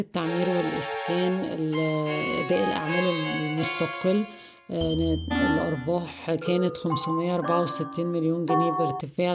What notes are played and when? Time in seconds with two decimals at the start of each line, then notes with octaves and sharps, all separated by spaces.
0.23 A4 C#5 F5 G5 G#5 A#5
1.72 C6
2.06 F#4 C#5
2.51 D#5 G#5
2.85 C5 C#5
3.26 F#5
3.57 F4 C#5
4.81 E2 G7
5.31 B3 C#4 D4
6.42 A4 B4
6.90 G5 C6
7.42 C#4 E4 D5 D6
8.48 E4 G4 F#5 C#6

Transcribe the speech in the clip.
التعمير والإسكان أداء الأعمال المستقل الأرباح كانت خمسمية أربعة وستين مليون جنيه بارتفاع